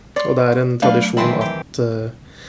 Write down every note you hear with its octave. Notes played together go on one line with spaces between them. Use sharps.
C#5 D5 C6
F#3 A3 D4 A4 B4 F5
D#3 E3 C4 E4 A5 B5 C6
G4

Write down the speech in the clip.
Og det er en tradisjon at eh,